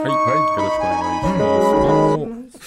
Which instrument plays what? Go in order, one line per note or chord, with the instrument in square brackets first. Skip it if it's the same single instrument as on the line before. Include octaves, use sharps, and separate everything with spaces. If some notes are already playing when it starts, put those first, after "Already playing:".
Already playing: [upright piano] D#4
[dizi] C#6
[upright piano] D#4 [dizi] B5
[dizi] G#5
[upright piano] D#4
[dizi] B5
[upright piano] C#4 [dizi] B5
[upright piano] G#3
F#3
D#3
[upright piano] G#3 [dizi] B5